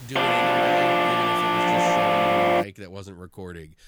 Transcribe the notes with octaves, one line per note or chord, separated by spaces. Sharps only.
F3 D4